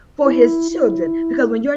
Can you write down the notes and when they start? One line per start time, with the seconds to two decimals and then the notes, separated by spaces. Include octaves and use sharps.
0.25 E4
0.70 E4